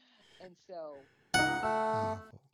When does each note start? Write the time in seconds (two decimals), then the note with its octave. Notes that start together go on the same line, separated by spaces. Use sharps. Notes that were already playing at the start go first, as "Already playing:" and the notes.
1.34 C#2 D#4 F#5
1.63 A3 E6